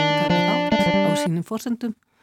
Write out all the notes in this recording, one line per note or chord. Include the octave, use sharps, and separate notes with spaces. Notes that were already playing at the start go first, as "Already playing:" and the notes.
Already playing: D#3 D4
F3 D4
A3 D4
G3
F3
G3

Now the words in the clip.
taka þátt á sínum fórsendum